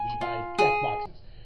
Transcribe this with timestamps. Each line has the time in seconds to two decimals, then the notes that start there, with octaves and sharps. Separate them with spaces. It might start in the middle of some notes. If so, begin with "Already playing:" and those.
Already playing: G#5
0.21 F4
0.58 G#4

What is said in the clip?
We buy deck boxes.